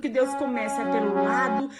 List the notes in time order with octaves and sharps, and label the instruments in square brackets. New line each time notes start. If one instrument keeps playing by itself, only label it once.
[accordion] C#4
C#4
F#3
C#4